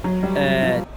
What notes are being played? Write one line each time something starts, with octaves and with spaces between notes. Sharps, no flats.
F#3
G3
F#3
F3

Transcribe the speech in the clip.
é,